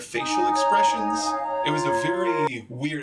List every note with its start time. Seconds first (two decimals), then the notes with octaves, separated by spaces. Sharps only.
0.17 D#4 G#5
0.35 D#4
0.53 C#5 A#5
0.73 C#5
0.91 D#4 G#5
1.10 D#4
1.16 F5
1.24 G#5
1.29 C#5 F5
1.41 A#5
1.47 C#5
1.66 F4
1.84 C#5
2.04 F4
2.22 A#4